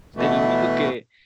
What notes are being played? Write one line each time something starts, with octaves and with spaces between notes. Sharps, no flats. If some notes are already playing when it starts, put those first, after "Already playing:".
B2 E3 A3